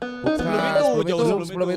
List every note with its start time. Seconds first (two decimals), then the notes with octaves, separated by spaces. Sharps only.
0.02 B3
0.26 D#4
0.39 B3
0.59 G3
0.75 D5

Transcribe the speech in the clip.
Bukan, Sebelum itu, sebelum jauh itu, sebelum sebelum itu.